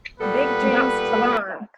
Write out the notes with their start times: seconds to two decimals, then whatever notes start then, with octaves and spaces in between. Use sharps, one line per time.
0.20 A#2 G3 B3 A4 B4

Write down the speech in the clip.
Bigdreamstv.com.